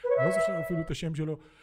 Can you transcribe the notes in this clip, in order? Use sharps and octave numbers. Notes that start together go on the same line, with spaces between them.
B4
C#5
E5